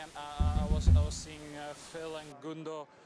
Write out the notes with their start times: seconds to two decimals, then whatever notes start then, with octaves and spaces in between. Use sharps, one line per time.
0.40 E2
0.55 F#2
0.70 E2
0.87 E2